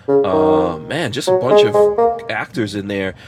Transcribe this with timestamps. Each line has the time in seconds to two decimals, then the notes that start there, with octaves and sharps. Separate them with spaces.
0.08 C#3
0.33 D#3
1.27 F#3
1.51 G#3
1.74 G#3
1.98 A#3